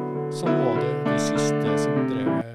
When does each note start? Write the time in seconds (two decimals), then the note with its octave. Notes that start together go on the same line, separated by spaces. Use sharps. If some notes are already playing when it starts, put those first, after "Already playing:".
Already playing: D3 F#3 B3 E4
0.15 D3
0.45 F#3 B3 E4
0.75 D3
1.05 A3 D4
1.35 D3
1.65 A3 D4
1.96 C3
2.26 E3 G3 E4